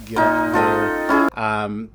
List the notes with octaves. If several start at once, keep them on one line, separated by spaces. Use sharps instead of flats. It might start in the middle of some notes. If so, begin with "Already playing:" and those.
A#2 D#4
F4 A4 D#5 G5
C#4 E4 G#4